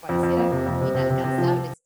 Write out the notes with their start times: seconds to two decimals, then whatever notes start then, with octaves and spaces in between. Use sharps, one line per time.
0.09 F2
0.23 F2
0.37 A#3
0.52 C3
0.66 F2
0.81 C3
0.95 C3
1.10 C3
1.24 C3
1.38 F3